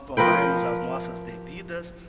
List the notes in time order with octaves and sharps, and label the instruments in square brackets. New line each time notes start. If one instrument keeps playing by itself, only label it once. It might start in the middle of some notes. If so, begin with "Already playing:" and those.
[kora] F3 A#4 B4 G5